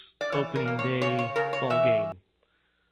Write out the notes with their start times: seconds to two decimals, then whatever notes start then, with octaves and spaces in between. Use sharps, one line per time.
0.21 D5
0.32 E3 C#5
0.56 A#4
0.68 A#3
0.79 C#5
1.02 C#3 C#5
1.19 C#5
1.36 C#3 A#4
1.53 C#5
1.70 E3 E5